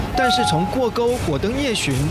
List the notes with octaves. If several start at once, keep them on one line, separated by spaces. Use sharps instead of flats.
F#5
F6
F#5
G#5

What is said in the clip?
但是从过沟火灯夜巡